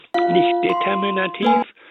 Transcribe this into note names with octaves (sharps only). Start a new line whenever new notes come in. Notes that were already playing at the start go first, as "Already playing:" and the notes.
F4 F5
C6
A#3 B4 G#5